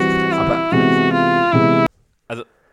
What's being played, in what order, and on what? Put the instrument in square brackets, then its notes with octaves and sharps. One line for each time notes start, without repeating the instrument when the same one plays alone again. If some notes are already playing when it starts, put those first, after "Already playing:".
Already playing: [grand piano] E3 G3 C4 [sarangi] F#4
[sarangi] E4
[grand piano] C3 E3 G#3 B3 [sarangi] F#4
[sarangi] F4
[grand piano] C3 E3 G#3 B3 [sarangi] E4